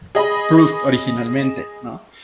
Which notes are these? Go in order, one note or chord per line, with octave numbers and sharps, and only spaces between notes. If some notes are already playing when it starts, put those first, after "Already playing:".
G#4 D#5 B5